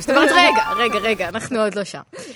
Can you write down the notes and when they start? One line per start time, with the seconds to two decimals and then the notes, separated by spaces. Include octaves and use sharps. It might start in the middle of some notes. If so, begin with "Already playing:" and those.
0.22 A6
0.33 C6
0.44 A5
0.55 F6
0.66 D6